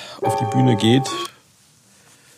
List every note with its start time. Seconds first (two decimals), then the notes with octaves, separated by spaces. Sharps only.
0.22 G4 G#4 C#5 G5 A5
1.07 F4 C#6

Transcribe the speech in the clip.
auf die Bühne geht,